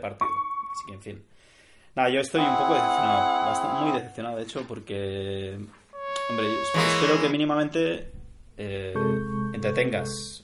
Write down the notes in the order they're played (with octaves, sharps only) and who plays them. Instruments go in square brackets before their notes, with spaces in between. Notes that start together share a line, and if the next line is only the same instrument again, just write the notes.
[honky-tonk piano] C#6
[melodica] C4 E4 G#4 [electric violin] F#5
[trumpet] C#5
[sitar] E3 G#3 A#3
[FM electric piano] C3 G#3 A4 C#6 G6